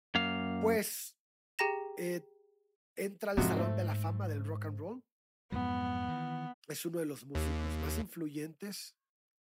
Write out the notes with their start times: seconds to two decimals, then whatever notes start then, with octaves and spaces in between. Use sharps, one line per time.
0.15 F#2 A#3 F5
1.59 G4 G#4 G5 A#5 A#6 E7
3.37 F2 G#2 C3 F#4
3.57 A3 C4
5.52 F2 G#2 F#3 B3
6.08 D#3 E3
7.35 D#2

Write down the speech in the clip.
pues eh, entra al Salón de la Fama del Rock and Roll. Es uno de los músicos más influyentes.